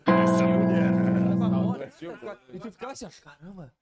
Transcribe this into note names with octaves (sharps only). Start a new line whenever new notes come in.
B1 G#2 E4 C5